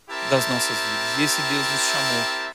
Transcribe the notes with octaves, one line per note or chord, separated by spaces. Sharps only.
C4 E4 G4 A#4 E5 A5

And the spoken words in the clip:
das nossas vidas. E esse Deus nos chamou